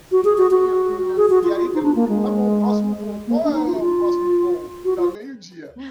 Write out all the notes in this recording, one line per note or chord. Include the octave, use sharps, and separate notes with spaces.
F#4
G#4
F#4
F#4
G#4
F#4
F4
F4
D#4
D4
A#3
G#3
A#3
D4
D#4
F4
F#4
F4
F#4
F4